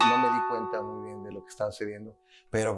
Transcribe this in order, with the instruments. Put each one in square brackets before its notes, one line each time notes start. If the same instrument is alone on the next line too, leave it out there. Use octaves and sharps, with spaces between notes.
[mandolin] F#4 A5 D#6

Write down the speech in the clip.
no me di cuenta muy bien de lo que estaba sucediendo, pero